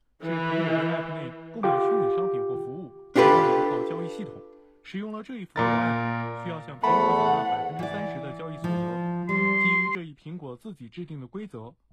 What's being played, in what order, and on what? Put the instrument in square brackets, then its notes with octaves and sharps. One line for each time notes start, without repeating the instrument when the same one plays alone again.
[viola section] E3
[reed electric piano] F4 G4 D6
[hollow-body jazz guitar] D4 F4 G4 A4 B4
[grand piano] A#2 A#4 A6
[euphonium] E2 [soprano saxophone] A3 [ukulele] C5 B5 [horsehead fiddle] F#5
[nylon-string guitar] E3 D5
F3
[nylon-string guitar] G3 [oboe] C6